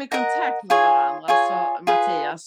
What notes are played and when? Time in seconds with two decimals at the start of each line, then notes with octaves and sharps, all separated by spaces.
0.12 A#4 D#5 F#5 A#5
0.70 F4 G#4 C#5 G#5
1.28 F4 G#4 C#5 G#5
1.87 F4 G#4 B4